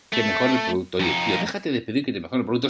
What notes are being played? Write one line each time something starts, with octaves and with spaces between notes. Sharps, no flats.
A3
F2 D#4